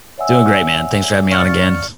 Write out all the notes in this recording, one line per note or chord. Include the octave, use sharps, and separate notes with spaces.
C#5 D5 E5 F#5 G#5 E6
D5 F5 C#6 F6 A6 C#7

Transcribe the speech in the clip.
Doing great, man. Thanks for having me on again.